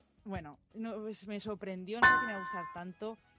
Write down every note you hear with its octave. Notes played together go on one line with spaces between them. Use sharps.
C6 F#6 A6